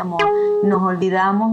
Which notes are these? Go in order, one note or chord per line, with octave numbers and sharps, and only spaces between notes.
G#4